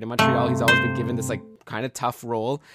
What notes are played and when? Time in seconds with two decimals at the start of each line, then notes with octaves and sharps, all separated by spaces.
0.19 G2 C3 A3
0.68 C5